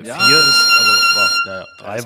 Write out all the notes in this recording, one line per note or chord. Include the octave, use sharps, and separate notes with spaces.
F6